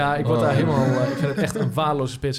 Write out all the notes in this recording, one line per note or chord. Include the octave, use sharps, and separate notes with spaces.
A#2
C#4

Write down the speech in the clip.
Ja, ik word Oh, daar ja. helemaal... ik vind het echt een waardeloze spits.